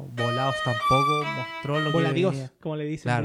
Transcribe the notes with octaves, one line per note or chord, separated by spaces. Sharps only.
D#5
D6
E4
D#5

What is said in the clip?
Volados tampoco, mostró lo que Voladios, como le dicen Claro.